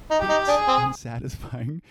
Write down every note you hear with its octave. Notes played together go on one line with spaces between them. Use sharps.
D#4
G4
D#4
D4 G#4
C4